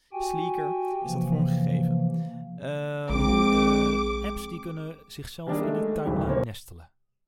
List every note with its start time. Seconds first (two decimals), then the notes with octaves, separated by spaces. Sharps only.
0.13 F#4 G4 G5 G#5
1.04 C3 E3 F3 A#3
3.10 A#1 G#3 C4 D6
5.47 D#3 G3 A#3 D4 G4 G#4
5.61 G#3 A3
6.05 D1 F#2 D#3 F#3 G4 B5
6.27 A#3 C4 C#4 C5 C#5